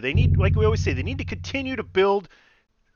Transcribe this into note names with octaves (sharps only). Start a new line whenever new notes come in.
F#1 D#2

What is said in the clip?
They need, like we always say, they need to continue to build